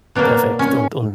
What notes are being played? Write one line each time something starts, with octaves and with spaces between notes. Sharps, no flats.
B2 F#3 A#3 D4
C#4